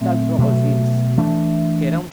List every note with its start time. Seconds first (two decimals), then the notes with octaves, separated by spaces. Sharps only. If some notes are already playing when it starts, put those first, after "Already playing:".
Already playing: A#2 F#3 A3 C4
0.38 B2 F#3 A3
1.17 E3 A3 D4